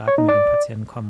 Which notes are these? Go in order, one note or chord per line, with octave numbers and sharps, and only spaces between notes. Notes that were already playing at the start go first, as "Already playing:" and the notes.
C#5
D#4
D5